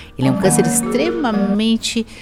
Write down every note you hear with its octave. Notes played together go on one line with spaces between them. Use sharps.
F#3 G#3 C#4
D#3 A#3
C#5
F#4 G#4
A#4
F#3 A#3 D5